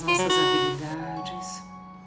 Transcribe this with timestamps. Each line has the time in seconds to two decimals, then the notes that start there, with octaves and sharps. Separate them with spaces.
0.08 F4
0.19 F#3
0.29 F#4